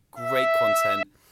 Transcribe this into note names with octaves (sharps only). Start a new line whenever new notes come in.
E5